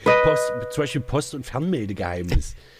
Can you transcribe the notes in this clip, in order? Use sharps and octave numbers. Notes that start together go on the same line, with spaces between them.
B4 D#5